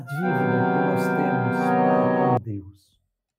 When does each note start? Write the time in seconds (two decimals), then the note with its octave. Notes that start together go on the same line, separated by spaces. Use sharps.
0.07 F5
0.15 F#5
0.23 C3 D#3 F#3 B3 F5 G5
1.59 C#5 D#5
2.21 D#5